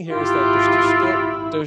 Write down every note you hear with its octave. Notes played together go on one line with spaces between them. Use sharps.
G#1 E4 F4 G4